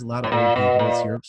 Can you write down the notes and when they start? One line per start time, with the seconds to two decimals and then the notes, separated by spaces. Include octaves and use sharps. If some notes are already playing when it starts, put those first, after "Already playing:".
0.24 A2
0.32 A#2
0.56 B2
0.79 A#2